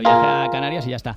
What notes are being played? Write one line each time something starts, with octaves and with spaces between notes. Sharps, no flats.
F4 G#4 A#4